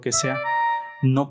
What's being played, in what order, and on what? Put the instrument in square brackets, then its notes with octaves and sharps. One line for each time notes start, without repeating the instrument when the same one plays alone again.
[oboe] E5
D5
D5
A#5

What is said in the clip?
que sea, no